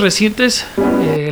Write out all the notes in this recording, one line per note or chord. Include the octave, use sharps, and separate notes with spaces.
G3 B3 C#4